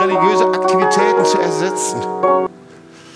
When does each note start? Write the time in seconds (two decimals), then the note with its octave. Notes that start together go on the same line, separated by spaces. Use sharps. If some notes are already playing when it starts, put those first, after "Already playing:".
Already playing: C#4 F#4 C#5 D#5
0.11 F#3 D#4
0.64 F#4
0.82 G#4
0.99 A#4
1.17 G#3 D#4 A#4
2.23 F#3 C#4 C#5